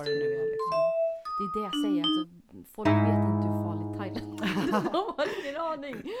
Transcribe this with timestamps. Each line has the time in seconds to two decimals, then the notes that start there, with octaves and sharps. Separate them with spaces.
0.06 A4
0.59 C6
0.72 E5
1.25 D#6
1.73 D4
2.04 D#4
2.85 G#2 D#4 E4